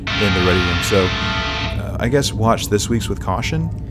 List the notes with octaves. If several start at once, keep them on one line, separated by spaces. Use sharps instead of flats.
A3 F4